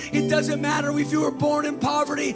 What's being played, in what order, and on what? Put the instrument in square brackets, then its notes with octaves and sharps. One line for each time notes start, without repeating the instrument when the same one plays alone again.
[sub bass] C#3 [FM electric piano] A#3 D4 G4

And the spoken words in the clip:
It doesn't matter if you were born in poverty.